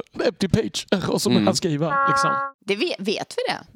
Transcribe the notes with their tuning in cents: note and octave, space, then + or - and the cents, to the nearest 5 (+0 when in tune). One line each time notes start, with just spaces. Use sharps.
C#4 -15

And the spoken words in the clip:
uh, empty page. Och så började Mm. han skriva. Liksom. Det vet, vet vi det?